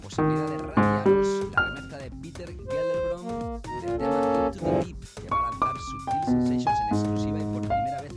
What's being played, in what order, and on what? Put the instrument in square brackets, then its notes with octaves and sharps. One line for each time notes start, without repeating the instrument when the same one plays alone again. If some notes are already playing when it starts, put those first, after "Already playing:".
[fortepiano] D#3
G#2
G3
F6
[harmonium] C5
A#3
B2 A#5
A#2 F4
A#3 C#4 A4
E2 G2 D3 E3 F3
[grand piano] C#6
D6
G5
B2
G#5
G#2
F5